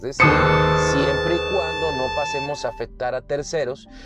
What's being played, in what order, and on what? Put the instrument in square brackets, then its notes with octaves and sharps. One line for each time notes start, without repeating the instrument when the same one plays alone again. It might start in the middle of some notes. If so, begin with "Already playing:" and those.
[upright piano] D#2 D#6 C#7 [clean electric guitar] G#4 B4 C5 [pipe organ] A5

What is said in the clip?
decir, siempre y cuando no pasemos a afectar a terceros